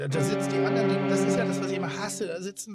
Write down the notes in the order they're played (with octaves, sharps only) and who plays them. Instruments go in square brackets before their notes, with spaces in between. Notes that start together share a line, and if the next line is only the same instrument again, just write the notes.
[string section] C#3 F#3 G3